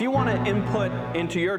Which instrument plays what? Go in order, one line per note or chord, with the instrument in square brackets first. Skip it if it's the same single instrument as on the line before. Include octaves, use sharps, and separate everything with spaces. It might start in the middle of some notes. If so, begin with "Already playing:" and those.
[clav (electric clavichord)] A#1 A4 [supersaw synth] B2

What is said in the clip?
you want to input into your